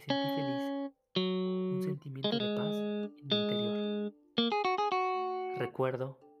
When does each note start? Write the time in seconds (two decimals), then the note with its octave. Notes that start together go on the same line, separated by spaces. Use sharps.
0.10 C#4
1.16 F#3
2.24 G#3
2.32 A#3
2.40 G#3
3.32 G#3
4.38 A#3
4.52 G#4
4.65 F#4
4.78 G#4
4.92 F#4